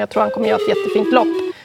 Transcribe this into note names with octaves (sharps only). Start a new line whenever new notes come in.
C5
A4
G#4
G4
F#4
E4
E4
F#4